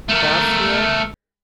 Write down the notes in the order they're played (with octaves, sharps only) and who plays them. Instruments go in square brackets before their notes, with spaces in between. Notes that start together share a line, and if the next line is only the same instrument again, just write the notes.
[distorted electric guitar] A3 A#4